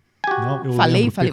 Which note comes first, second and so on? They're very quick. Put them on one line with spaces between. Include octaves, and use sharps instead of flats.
G#5 G4 F#4